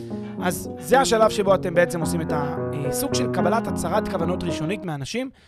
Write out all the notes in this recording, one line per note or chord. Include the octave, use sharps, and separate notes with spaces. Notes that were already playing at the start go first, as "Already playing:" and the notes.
Already playing: A#2
G#3
F#2
B3
F3
A#3
C#3
B3
F2
B3
B2
B3
B2
G#3
F2
G#3
F2
D#4